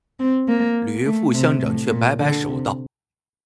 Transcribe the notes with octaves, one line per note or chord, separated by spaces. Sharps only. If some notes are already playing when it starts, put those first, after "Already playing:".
C4
A#3
A3
C3
A2
A#2
D3
C3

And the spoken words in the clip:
吕副乡长却摆摆手道